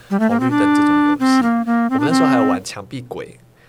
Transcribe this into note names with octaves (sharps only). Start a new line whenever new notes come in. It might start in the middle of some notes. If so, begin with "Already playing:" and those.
G3
A3
A#3
C4
D4
C4
A#3
A#3
C4
D4
C4